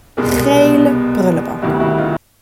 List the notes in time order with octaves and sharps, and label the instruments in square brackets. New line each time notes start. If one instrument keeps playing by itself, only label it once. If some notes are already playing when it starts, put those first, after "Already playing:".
[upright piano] C2 B2 G#3 G#4 A#4
D2 C3 D#3 G3 E4 F#4
E4 F#4
E4
D#4 F4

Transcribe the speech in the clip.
gele prullenbak.